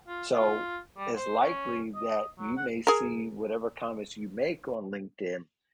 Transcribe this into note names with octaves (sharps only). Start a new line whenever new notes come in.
F4
F4
G3
C5
C#4
D#5
F#3
F#5
G#4 A#4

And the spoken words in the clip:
So it's likely that you may see whatever comments you make on LinkedIn